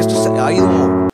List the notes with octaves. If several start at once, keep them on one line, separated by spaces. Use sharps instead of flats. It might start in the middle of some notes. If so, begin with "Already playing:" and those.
Already playing: A2 F#3
A2
F#2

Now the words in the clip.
esto ha ido